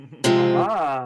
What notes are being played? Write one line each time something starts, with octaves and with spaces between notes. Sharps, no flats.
C3 F3 G#3 C4